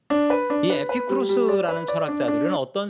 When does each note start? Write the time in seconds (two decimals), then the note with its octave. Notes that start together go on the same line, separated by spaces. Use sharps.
0.10 D4
0.30 B4
0.50 D4
0.70 B4
0.89 B4
1.09 G3
1.29 G3
1.49 D5
1.68 B4
1.88 D5
2.08 D4
2.28 D4